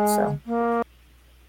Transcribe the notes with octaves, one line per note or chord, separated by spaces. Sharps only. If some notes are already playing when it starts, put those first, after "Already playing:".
Already playing: G#3
A#3